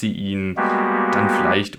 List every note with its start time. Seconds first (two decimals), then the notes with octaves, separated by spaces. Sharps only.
0.57 G3 G#3 A#3 B3 F#4 G4